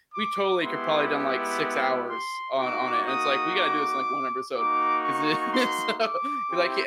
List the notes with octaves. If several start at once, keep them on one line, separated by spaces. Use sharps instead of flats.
D6
G#3 B3 E4 G4 C6
C6
A#3 D#4 F#4 D6
D#6
D6
A#3 D#4 F#4 D6
C#6
C6
D6
C4 E4 G4